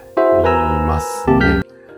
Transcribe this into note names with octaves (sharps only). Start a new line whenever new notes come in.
E4 F#4 G#4 C5 E5
A#4 B4 G#5 A#5 E6
G#1 C3 A#3 G4 A5
F#2 F6 G6 B6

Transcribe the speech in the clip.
いますね。